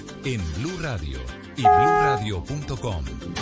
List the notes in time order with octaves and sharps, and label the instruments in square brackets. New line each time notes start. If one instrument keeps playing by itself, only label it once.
[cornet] G#4 [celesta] F#5